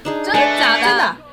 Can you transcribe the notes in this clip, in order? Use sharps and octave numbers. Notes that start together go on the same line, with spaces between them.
D4 D#4 G#4
A3 D4 B4 D#5 G#5